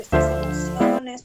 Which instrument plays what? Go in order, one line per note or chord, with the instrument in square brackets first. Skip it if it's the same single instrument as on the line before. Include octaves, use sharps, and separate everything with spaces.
[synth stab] D2 D3 F3 [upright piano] C5 E5
[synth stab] G#3 B3 E4 [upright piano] D5 F5